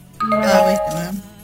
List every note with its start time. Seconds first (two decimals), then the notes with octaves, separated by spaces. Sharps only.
0.20 D#6
0.32 D#5
0.43 C#5
0.54 G#5